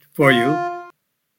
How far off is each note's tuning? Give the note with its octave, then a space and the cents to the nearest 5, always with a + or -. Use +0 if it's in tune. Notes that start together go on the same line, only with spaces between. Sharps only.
F4 +5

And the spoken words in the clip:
for you.